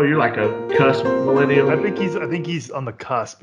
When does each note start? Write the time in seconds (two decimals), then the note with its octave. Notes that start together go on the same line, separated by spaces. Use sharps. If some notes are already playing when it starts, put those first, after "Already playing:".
0.13 A#2
0.36 A#2
0.43 A#4
0.59 A#2
0.69 G4
0.74 A#4
0.82 A#2
1.05 A#2 C4 C5
1.28 D4
1.36 C4 C5
1.51 A#2 A#4
1.66 G4
1.74 A#2
1.97 F3 A#4
2.21 F3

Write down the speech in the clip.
or You're like a cusp millennial. I think he's. I think he's on the cusp.